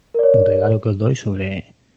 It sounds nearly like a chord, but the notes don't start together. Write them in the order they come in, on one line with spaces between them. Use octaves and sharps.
A#4 D5 C#5